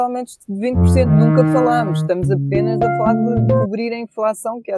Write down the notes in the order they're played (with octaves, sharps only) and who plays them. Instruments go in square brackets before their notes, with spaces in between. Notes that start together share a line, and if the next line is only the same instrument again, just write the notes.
[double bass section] F2
D#3
[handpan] C#3
F4
F5
A3
A#2
C5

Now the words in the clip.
aumentos de 20%, nunca falámos, estamos apenas a falar de cobrir a inflação, que há